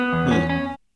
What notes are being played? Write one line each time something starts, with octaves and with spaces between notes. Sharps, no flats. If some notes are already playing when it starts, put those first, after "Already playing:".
Already playing: B3
E2
C#4
C#4